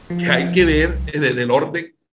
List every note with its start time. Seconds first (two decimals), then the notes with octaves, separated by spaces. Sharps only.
0.10 F3
0.59 C2